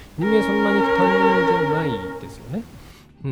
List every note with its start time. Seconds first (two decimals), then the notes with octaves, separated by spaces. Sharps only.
0.23 C#4 A#4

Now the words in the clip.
人間そんなに単純じゃないですよね。